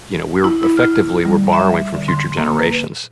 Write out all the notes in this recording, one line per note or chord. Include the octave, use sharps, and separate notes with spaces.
E4
E4
F6
G3
E5
D3
C6
A#3
B4